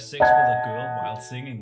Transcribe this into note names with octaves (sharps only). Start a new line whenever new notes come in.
D#5 F#5 A5 G#6